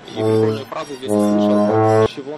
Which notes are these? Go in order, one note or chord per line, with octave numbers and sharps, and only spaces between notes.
A2
G#2
A2